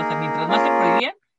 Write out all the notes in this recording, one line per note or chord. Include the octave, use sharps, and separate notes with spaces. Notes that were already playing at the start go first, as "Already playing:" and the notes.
Already playing: A#3 D#4 G#4 A#4
A#3 C#4 F4 G#4 A#4